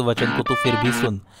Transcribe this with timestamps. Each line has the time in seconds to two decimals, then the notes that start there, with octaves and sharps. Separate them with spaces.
0.18 C#2
0.47 D5
0.65 D4
0.85 A#2